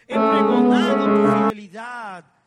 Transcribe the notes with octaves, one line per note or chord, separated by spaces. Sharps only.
A3 C#4
G#3
G#3 B3
G#3
A3 C#4
G#3
C#3